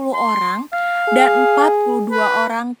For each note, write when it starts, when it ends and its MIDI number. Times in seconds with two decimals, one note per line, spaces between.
0.14 0.59 84
0.73 1.68 77
1.09 2.07 68
2.11 2.45 71